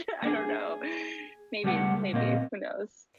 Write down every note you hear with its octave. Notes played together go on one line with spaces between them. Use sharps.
A#3 B3 D4 G#4
G#4
C#2 G3 A3 B3 G4 F#5
A#2 A#3 C4 D#5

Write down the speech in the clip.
I don't know. Maybe, maybe, who knows?